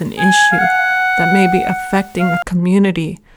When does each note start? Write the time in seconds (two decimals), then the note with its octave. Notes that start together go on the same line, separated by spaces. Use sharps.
0.18 G#5
0.52 F5
0.59 F#5
2.20 F5